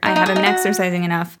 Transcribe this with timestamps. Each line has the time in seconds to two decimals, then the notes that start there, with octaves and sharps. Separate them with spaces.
0.06 D#4
0.16 D#4
0.26 G#4
0.36 D#4
0.46 F#4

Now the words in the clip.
I haven't been exercising enough.